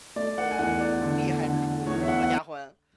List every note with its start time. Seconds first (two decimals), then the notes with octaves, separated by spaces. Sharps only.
0.16 A3 D5
0.38 F#5
0.51 G#5
0.59 E2 F#5
0.81 D5
1.02 D3
1.43 D3
1.87 E2 C#5
2.03 E5
2.08 F#5
2.23 F#5